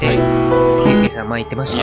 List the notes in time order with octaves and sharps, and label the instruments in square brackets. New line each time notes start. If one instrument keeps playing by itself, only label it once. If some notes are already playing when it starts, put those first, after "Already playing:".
Already playing: [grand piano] B2 A3
E4
B4
G#3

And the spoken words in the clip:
で、KK さん前言ってました。